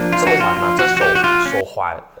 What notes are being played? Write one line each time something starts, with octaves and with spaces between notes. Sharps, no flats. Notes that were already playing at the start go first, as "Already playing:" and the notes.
Already playing: F3 A#3 D4
F4
F#4
F4
F4
F#4
F#4
G4
F#4
F4
C#4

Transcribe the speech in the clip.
手环吗？这手手环